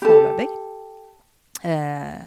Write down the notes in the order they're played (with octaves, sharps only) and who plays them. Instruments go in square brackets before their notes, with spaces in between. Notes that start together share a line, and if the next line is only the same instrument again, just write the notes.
[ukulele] G4 A4